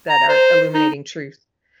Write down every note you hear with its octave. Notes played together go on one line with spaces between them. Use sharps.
A#5
C5
D#4